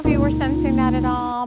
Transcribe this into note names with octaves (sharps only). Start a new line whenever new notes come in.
C#2 A#2 D#4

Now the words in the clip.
if you were sensing that at all